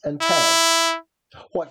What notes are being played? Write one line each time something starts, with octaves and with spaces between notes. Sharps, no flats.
E4